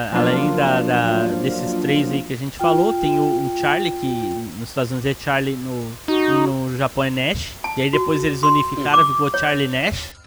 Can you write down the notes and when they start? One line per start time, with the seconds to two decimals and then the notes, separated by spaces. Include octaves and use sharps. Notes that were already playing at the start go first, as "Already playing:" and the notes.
0.12 F3 F#3 A#3 D4 F4
2.60 F4 G5
6.08 D#4 F#4
7.64 A5
7.93 F#4
8.43 C6
8.94 D6
9.34 C#5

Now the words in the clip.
Além da, da- desses três aí que a gente falou, tem o, o Charlie, que nos Estados Unidos é Charlie, no, no Japão é Nash. E aí depois eles unificaram, ficou Charlie Nash.